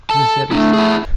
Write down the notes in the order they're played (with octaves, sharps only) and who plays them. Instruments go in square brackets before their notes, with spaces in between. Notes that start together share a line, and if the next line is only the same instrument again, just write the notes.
[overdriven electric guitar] A4 A5
[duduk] A3 [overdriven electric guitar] D4 E4
[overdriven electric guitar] E4 G#4